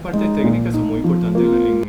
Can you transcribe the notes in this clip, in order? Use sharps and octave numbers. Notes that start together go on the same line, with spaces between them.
G#3 D#4
A#2
D#4
F3
A#3 F4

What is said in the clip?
partes técnicas son muy importantes en,